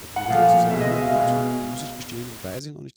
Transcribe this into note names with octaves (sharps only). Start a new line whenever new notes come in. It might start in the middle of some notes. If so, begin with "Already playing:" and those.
F#5
A#2 F3 A3 F5
B2 G#3 E5
D#5
E5
F5
B2 G#3